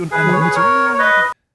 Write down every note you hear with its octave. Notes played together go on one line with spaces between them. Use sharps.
G#4 B4
C#5
G#4 B4
A#4 C#5
C#5
B4 D#5